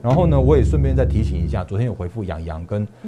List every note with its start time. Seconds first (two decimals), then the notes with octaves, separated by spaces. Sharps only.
0.10 C#2 F#2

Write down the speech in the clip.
然后呢，我也顺便再提醒一下，昨天有回复杨洋跟